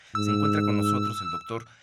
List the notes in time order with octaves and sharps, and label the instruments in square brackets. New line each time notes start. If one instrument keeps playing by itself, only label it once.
[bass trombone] G#2 [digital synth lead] E6